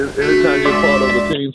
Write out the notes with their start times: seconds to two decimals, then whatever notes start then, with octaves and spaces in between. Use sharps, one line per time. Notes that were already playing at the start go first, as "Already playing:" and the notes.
0.21 A3 D4 F#4 G#4
0.65 D2 G#3 D5 E5 C6 D6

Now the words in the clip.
anytime you're part of a team